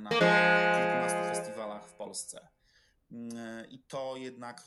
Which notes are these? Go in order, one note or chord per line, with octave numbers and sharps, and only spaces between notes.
A#3
F3 G#3